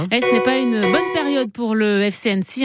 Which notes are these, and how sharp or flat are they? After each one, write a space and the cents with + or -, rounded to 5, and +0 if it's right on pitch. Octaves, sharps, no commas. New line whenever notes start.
F#4 +0 B4 +0
F#4 +0 B4 -40 B5 +0